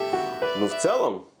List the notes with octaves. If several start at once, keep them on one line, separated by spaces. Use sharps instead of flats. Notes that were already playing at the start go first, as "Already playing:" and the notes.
Already playing: G4 A4 E5
F#4
B4 D5
E5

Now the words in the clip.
Но в целом,